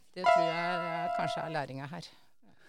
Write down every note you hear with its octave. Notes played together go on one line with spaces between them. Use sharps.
E5 F5 B5